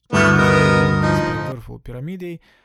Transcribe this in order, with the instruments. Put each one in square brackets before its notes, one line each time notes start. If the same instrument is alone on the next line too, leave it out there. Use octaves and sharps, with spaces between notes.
[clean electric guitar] D2 G2 [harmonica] A3 B3 E4
[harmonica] B3 A#4 D#5
F3 D#4